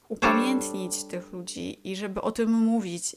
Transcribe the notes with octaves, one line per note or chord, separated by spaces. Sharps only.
G3 D4 G4 A4 C5 C#5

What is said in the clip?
upamiętnić tych ludzi i żeby o tym mówić